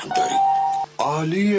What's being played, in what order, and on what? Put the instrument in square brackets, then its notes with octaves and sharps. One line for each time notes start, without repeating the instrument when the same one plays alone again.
[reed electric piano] F#5 [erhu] A#5
[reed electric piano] G5